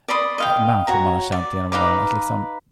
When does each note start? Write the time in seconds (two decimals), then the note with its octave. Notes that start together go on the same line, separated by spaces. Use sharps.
0.08 D5 B5 C6 D#6
0.38 D#5 F5 G5
0.87 F#4 C#5 A#5
1.32 D5
1.72 D#4 B4 F5 D6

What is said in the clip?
eh, människor man har känt genom åren, att liksom,